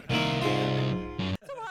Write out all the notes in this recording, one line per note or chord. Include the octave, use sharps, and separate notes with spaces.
C2 A#2 D#3 A#3 E5
G#2 F4
F#2